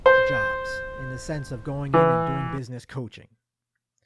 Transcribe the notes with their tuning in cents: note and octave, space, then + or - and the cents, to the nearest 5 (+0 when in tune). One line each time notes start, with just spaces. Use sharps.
C5 +0
E3 +0